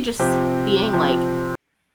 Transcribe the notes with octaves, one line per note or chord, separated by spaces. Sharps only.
C3 F3 C4 G4
C3 F3 C4 G4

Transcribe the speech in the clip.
just seeing like